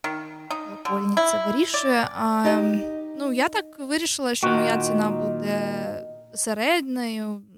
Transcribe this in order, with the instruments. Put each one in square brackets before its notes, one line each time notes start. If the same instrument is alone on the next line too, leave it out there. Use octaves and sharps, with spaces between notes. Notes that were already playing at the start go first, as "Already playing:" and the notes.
[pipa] D#3
D#4
D3
E4
D5
[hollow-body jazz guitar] D#4 G4 D#5
[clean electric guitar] A#2 D#3 [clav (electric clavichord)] F#4 [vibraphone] D#5